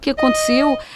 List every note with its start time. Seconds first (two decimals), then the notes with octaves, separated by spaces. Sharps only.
0.16 D#5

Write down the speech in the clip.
que aconteceu